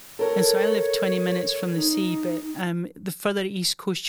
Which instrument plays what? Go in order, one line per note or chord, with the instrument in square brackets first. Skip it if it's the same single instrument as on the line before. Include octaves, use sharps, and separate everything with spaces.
[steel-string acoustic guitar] A4 A#4 [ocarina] C#5
[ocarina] D#4